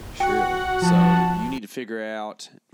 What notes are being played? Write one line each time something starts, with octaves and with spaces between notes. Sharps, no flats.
F#4 F#5 G5
F3 A5